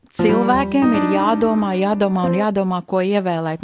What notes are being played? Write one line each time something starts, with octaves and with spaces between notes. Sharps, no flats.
F3
G3
D#4
D4
C4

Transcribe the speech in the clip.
Cilvēkiem ir jādomā, jādomā un jādomā, ko ievēlēt.